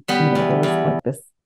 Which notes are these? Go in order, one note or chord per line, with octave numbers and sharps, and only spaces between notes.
G3 B3
E2
E2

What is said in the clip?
you know there was like this